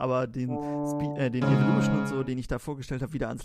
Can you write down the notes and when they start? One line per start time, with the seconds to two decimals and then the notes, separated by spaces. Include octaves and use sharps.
0.48 D3
1.42 G#2 C#3